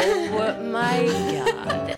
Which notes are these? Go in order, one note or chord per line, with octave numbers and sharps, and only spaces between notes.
C3 G3 D#4
D#3 F3 C#4 G#4 A#4
D2 G4 G5
D2 G2 D3 C#4 E5